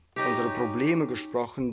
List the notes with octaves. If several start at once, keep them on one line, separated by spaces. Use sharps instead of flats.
C#4 D#4 G4